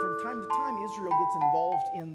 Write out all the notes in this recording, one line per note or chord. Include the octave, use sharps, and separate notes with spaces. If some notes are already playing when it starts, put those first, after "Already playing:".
Already playing: E4 A4 D5 D6 F#6
A5 C6
G5 B5
F#5 A5
G5